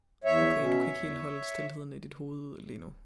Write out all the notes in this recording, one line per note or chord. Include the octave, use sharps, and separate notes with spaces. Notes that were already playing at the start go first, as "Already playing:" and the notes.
E2 C#5 E5
B2 F#3 C#4
E2